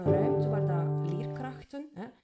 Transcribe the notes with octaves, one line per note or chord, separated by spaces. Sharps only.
D3 G4 A4